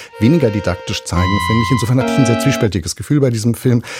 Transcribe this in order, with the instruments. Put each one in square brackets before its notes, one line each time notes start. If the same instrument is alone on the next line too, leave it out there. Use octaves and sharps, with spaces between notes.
[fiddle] A#4 C5
[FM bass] F2 [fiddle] B5 [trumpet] C6
[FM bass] A#3 [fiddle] C#4 G5 [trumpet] E5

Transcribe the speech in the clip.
weniger didaktisch zeigen, finde ich. Insofern hatte ich ein sehr zwiespältiges Gefühl bei diesem Film,